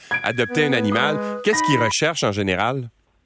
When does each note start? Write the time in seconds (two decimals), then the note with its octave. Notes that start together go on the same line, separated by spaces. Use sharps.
0.11 G#6 D7
0.49 B3 B4
0.92 G#3 D#6
1.53 D#4 B5 A#6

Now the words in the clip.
adopter un animal? Qu'est-ce qu'ils recherchent en général?